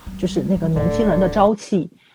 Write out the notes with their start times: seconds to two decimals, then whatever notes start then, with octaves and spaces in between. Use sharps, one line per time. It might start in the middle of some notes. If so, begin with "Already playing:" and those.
0.07 G3
0.55 F#3
0.76 D1 A2 D3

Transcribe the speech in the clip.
就是那个年轻人的朝气，